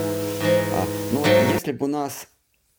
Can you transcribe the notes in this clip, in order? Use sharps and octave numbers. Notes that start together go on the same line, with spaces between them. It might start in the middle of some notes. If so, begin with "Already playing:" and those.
Already playing: G#2 E3 G#3 E4
G#2 E3 G#3
G#2 F#3 A3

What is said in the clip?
А, но вот если бы у нас...